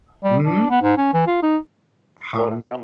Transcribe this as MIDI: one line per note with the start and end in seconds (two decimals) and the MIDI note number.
0.24 0.37 55
0.45 0.65 62
0.70 0.80 59
0.82 0.95 44
0.97 1.09 61
1.14 1.26 52
1.27 1.42 65
1.43 1.57 63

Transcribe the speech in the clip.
Mm. Han